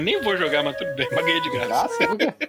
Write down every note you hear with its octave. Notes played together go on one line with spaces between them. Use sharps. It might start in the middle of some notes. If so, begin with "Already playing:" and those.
C#5
C#5
D#5
C#5
D#5
C#5
B4
C#5
B4
B4
A#4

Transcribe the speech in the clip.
Nem vou jogar, mas tudo bem, mas ganhei de graça. Graça? Por quê?